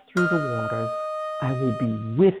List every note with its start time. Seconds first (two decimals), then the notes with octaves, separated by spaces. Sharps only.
0.17 D#5 F6